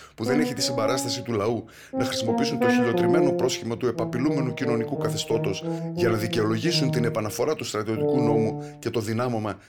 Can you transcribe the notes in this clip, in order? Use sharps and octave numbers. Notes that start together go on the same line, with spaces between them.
B3
C#4
C4
A#3
B3
F3
E3
D#3
D3
D#3
D#3
E3
F3
E3
D#3
D3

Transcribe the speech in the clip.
που δεν έχει τη συμπαράσταση του λαού να χρησιμοποιήσουν το χιλιοτριμμένο πρόσχημα του επαπειλούμενου κοινωνικού καθεστώτος για να δικαιολογήσουν την επαναφορά του στρατιωτικού νόμου και το δυνάμωμα